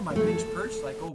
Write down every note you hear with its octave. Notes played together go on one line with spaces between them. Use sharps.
A#3
A3
F#3
A4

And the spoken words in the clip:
my binge purge cycle